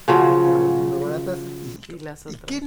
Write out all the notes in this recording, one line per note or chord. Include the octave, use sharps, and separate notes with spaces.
C#3 F3 F#3